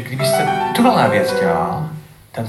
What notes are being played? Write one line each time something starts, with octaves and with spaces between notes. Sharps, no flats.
G3 E5
F#5
B2 G5
A5
G3 A5
B2 C5
F#3 B4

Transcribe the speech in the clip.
kdybyste tuhle věc dělal, ten